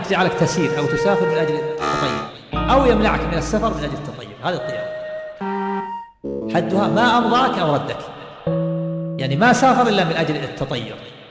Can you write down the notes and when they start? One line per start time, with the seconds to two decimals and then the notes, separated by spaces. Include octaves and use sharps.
0.18 A#4
1.81 D2
2.53 A1 D3 F3 D#4 D#6
4.55 D#5
5.41 G3 A#5
6.24 C#2
6.41 A2
6.71 A2
7.21 E2
8.47 E3 C#5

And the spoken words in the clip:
تجعلك تسير أو تسافر من أجل التطير أو يمنعك من السفر من أجل التطير. هذه الطيرة. حدها ما أمضاك أو ردك. يعني ما سافر إلا من أجل التطير.